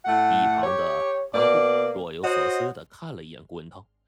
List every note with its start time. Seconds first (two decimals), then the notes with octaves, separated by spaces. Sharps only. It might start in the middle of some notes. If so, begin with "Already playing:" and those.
0.05 A2 A3 F#5
0.63 G4 C#5
1.33 B2 A#3 B4 D5
2.23 F#4 C5 C#5 D#5